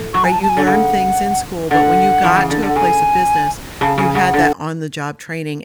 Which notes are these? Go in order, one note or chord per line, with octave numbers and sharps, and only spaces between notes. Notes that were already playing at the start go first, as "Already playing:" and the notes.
Already playing: A2
F#3 C#6
G#5
A5
A5
G#5
D3
C#3 F#5
D3 F#5
E3
C#3
D3
D3
F#5
C#3 G#5
C#3 A5
C#3 G#5
C#3 F#5
D3